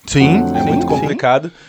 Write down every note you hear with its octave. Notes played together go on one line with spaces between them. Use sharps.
F2 D3 F#3 A3 C4 F#5
G5
B2 G#3 B3 G#5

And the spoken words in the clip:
Sim. É sim, muito sim. complicado,